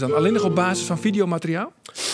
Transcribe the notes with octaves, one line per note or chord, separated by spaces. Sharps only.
A2 A4
G#4
F3 A#3
F4